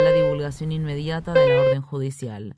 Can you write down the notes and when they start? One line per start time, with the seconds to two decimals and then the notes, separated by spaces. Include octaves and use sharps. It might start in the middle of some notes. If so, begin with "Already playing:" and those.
Already playing: C5
1.35 C5
1.47 B4
1.58 C5